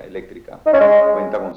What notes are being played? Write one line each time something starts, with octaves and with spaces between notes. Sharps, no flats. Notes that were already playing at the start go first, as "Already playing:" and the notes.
D#4
C#4
G#3